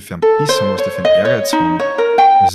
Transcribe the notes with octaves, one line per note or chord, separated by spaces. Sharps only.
A4
C5
C#5
D#5
C#5
D#4
C#5
A#4
G5